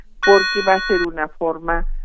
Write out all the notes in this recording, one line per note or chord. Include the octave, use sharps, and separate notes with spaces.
C#6 F#6 A#6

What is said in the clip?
porque va a ser una forma